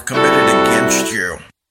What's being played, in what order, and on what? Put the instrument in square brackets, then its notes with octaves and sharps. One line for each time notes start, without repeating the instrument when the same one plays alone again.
[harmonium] C3 G3 [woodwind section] E4 F#4 [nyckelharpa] A4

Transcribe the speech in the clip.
committed against you.